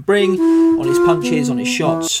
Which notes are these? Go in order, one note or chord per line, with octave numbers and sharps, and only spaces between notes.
F#4
E4
F4
B3
E3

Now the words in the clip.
bring on his punches, on his shots.